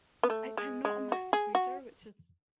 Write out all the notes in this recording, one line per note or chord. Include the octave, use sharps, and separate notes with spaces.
B3
A3
G#3
G#3
F#4
G#4
F#4